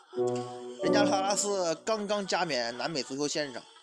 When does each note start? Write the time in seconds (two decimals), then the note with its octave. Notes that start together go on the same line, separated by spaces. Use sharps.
0.15 B2 B3 F#4
0.80 B2 F#3 D4 F#4 D5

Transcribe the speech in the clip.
人家萨拉斯刚刚加冕南美足球先生，